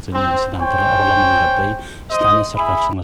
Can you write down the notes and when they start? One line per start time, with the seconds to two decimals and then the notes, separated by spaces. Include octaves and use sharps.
0.13 C4
0.61 C#4 C5 C#5 G5
2.10 C5 D#5 D#6
2.57 E4 G#4 B5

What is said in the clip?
चाहिँ सिद्धान्तलाई अवलम्बन गर्दै स्थानीय सरकारसँग